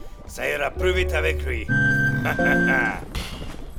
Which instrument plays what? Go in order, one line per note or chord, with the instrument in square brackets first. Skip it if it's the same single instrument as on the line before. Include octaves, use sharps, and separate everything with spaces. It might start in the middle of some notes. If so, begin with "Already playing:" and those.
[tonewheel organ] D2 [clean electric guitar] F#4 C#5
[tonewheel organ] A#2 [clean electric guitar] C#3 G#3 B3 [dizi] G6
[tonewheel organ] F3 A#3 [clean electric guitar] C#4 F4 [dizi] G6